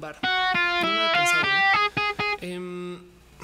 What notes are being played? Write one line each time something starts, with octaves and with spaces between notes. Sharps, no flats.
F#4
F4
E4
F4
G4
G#4
G#4
G#4